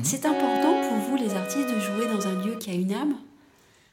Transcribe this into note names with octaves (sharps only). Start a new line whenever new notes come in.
C#4 F#4
B4 D#5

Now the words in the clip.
C'est important pour vous, les artistes, de jouer dans un lieu qui a une âme?